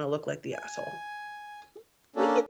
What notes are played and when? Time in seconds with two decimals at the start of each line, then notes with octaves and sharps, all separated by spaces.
0.53 G#5
2.16 A#3 C#4 D4 A4